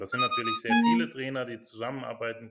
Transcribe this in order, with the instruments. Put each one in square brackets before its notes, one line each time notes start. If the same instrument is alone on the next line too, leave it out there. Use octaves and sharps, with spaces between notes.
[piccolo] F6
D#6
D#6
D#6
[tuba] A#3 [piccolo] G#5
[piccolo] A#5